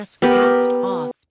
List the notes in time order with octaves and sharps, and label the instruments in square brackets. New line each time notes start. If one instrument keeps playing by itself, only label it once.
[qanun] B3 G4 A#4